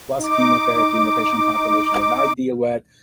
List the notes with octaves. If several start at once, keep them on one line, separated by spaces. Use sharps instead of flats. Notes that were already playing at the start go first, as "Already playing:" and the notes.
D#4 D6